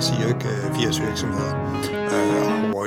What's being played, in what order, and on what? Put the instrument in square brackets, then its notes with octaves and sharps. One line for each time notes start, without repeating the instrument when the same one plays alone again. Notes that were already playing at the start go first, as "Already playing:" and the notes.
Already playing: [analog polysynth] C3 E3 G#3
C2
F#3
C3
D#3
E2
G#3
F#2
C#3
G#1
G#4
G#3
D#4
C#3
A3